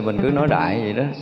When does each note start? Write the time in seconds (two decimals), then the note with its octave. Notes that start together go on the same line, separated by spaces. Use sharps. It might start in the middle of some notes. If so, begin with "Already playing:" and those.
0.19 G3
0.28 F3
0.38 E3
0.48 D#3
0.58 D4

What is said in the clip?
mình cứ nói đại vậy đó.